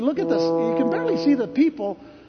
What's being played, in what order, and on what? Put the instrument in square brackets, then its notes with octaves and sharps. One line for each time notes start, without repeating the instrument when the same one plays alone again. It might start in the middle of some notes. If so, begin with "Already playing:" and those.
[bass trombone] E3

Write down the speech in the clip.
look at this, you can barely see the people,